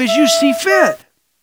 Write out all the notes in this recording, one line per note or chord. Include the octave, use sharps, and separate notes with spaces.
E5
D#5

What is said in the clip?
as you see fit.